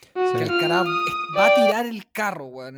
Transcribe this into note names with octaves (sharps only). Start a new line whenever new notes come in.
F#4
F4 F6
D#6
D5 G5